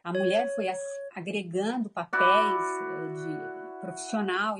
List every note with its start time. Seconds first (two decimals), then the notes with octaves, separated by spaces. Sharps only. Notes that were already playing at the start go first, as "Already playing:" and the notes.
0.15 C#5
2.13 E4 F#4 D5